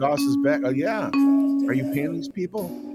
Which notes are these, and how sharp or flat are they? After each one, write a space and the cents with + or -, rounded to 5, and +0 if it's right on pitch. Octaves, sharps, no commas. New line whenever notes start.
C#4 +20
C#4 +0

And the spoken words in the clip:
Doss is back. Oh, yeah. Are you paying these people?